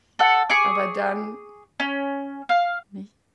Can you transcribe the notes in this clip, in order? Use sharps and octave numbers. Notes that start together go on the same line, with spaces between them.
A4 F#5
G#4 G#5 C#6 D6
C#4
F5